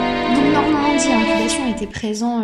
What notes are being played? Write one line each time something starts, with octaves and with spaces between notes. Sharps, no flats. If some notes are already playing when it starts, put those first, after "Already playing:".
Already playing: D3 G3 B3 D#4 F4
A#2 F3 G#3 B3
D4 E4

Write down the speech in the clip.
Donc Normandie Incubation était présent